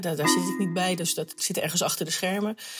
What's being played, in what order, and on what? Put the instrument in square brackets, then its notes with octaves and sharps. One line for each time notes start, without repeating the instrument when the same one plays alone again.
[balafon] C4 D#4 F4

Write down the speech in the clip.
Daar, daar zit ik niet bij, dus dat zit ergens achter de schermen.